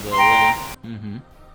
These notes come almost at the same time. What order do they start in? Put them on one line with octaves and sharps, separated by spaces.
C6 A#5 G5